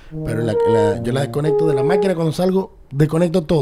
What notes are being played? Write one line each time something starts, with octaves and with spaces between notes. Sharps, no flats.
D#3
A#4
A#2
G#4